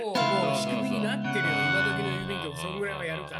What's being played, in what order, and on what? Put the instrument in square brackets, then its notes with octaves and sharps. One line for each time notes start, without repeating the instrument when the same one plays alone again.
[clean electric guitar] C#2 B3 [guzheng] E4 F4 F5
[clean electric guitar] C#3 [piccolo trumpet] F#5